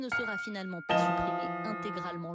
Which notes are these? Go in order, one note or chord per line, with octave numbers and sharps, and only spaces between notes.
F6 C#7
E3 F3 D#5 E7 G7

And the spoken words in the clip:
ne sera finalement pas supprimée intégralement